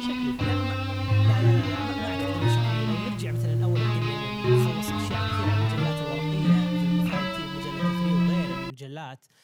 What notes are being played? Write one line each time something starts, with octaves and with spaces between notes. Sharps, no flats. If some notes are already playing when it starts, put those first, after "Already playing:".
Already playing: B3
G2 C4
G#2
A2
A#2
G2
C4
G2 C#4
F#2
G2
A#2 D#4
A#3
A3
G#3
A3
G#3
G#3
B2
G2
G2 A3
G2
G#2
A2
D#3 D4
F3
F#3 E4
F3
F#3